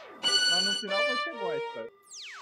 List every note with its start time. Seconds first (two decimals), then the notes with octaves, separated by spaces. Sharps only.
0.24 F#6
0.88 D5
1.32 A#4